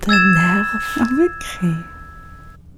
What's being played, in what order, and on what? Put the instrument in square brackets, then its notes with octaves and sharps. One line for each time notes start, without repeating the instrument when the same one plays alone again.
[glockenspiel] E6 G#6 A6 E7